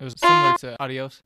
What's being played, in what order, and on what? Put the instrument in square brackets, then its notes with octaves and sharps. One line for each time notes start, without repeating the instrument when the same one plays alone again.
[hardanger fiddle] F4